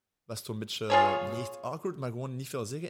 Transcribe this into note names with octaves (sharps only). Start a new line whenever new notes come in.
F4 G#4 C#5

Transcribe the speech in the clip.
was het zo'n beetje, niet echt awkward, maar gewoon niet veel zeggen.